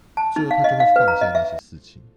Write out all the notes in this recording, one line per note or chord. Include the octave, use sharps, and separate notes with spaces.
A5
D#4
F5
D#5
F5
B4
A#5
D#5
E5